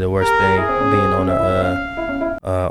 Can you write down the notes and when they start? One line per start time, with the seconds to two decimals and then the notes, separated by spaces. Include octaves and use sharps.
0.21 G4 A#4
0.39 G4
0.57 E4 G#4
0.69 C4
0.80 C#4
0.92 C4
1.19 C#4
1.27 C4 E5
1.39 E4
1.50 C4
1.62 C#4 F5
1.97 E4
2.08 C#4
2.21 E4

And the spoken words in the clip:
the worst thing. Being on a uh, uh,